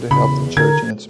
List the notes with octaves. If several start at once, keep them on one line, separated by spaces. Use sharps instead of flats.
E2 C#3 B5
D3 A#4 G#6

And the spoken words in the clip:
to help the church in its